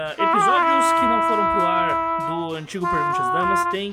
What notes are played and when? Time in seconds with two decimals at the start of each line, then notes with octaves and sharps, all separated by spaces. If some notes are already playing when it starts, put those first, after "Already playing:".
0.19 E4
0.34 G#4
0.42 G4
0.49 F#4
0.56 F4
0.63 E4
2.83 F4
3.12 F#4
3.42 F4
3.64 F4